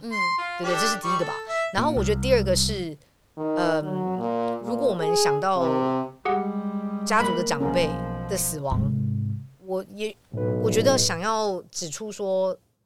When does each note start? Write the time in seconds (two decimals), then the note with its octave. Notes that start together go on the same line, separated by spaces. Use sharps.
0.12 C6
0.38 F4
0.64 D4 G4 A4
1.04 G3 C#6
1.18 A4
1.48 E5
1.78 A#2
1.97 C2
3.37 D#3
3.83 F#3
4.19 A#2
4.63 A#2
4.99 G#4
5.56 C3
6.25 G3 G#3 G4 G#4 F#5
7.20 A#3 B5
7.60 B1 F3 C#4 A#4
8.71 G#2 C3
10.34 B1 A2 B4